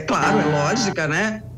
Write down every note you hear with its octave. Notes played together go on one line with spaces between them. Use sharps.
F#2 D3 F#5 G5 B6